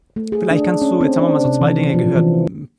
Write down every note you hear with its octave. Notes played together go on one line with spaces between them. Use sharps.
A3
G#4
D4
C#4
C4
D4
C3
E3
F3
E3